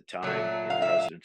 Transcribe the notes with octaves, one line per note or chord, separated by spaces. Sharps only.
A#2 F#3 A3
F5
E5